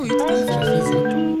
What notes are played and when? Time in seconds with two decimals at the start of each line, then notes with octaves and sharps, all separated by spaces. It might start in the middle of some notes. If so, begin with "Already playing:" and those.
0.09 D4 B4
0.28 A3 B4
0.48 D3 D5
0.62 A4
0.67 A3 B4
0.86 D4
0.92 B4
1.05 A3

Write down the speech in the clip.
oui, tout à fait.